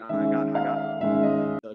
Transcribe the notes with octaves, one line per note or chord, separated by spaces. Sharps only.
D#3 G#3 C#4 E5
F5
D#3 G#3 C#4 E5
D#5